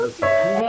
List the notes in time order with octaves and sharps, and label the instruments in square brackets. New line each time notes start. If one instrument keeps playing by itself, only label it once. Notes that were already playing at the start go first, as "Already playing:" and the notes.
[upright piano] C#5 E5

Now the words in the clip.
vocês vão é,